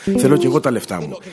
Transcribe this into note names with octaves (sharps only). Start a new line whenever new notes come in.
G3
B3
G3
F4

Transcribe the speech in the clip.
Θέλω κι εγώ τα λεφτά μου.